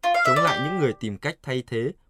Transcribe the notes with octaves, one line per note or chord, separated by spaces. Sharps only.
F4
F5
E5
D5
G4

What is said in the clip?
chống lại những người tìm cách thay thế,